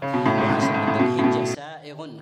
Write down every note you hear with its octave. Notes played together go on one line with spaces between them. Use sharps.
C#3
B2
A2
G#2
A2
A2
G#2
A2
B2
A2
B2